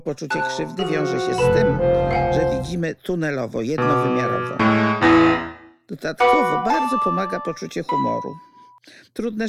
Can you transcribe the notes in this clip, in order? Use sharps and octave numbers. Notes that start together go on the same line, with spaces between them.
C3 A5 F#6
F3 F#4 G#4
F1 C#2 G2 A4 B4 B5 E7
F3 C5
F5 F#5 G#5
B2 D6
A2 G#3 A3
A1 E2 E4 A#6
F#4 B4 F#5 D6
D5 A5
B5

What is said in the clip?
poczucie krzywdy wiąże się z tym, że widzimy tunelowo, jednowymiarowo. Dodatkowo bardzo pomaga poczucie humoru. Trudne